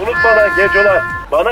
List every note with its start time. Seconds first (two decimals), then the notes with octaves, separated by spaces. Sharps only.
0.13 F4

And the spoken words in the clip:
unutmadan gencolar. Bana